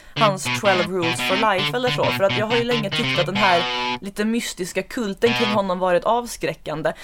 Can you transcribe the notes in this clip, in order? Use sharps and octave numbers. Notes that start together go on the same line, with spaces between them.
D3
B2
B2
G#2
B2
B2
C3
D3
D3
C3
B2
B2
C3
D3
D#3
C3
D3
B2
B2